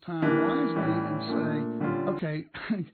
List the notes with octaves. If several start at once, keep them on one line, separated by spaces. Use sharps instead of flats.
E3 A#3 D4 G4
A2 E3 G3 C#4
A#2 A3 D4
D3 G3 C#4 F4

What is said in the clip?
time wisely and say, okay,